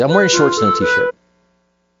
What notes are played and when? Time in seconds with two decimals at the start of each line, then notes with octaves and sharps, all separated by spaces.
0.08 B4
0.32 F4
0.57 A4
0.80 B4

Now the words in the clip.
I'm wearing shorts and a t-shirt,